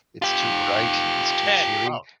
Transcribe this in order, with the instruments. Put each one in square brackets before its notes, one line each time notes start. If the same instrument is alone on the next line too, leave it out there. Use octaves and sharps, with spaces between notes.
[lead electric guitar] F4 G4